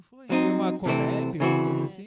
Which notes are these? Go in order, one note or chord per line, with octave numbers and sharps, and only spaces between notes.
F#3 C4 D#4
C3 E3 A3 C4
C#3 E3 C4 F#4